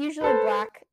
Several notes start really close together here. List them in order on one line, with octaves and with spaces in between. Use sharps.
B4 A4 C5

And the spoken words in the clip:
usually black